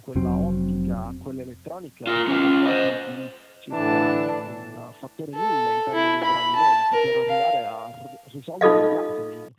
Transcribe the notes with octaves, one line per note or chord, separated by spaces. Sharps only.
F1 F#3 C4
F4 A#4
C#4 F4
C5 D#5
A2 D3 E3 D4 A5
A4
E4
B5
A5
A#4
F5
D#4 F4 A4 D#5 F5